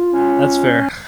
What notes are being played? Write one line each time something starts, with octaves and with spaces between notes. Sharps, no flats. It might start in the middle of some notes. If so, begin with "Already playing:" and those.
Already playing: F4
C#4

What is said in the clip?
That's fair.